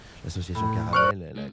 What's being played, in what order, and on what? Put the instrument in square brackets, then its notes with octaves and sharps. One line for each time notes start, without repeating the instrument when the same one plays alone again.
[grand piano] A2 [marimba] B5
[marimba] C5 D5 [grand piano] C#6 F6 F#6